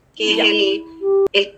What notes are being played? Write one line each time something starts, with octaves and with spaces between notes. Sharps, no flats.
E4
G4